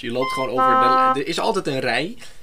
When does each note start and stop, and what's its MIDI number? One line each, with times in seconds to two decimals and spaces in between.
0.21 0.45 84
0.57 1.12 60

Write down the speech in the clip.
Je loopt gewoon over de... Er is altijd een rij.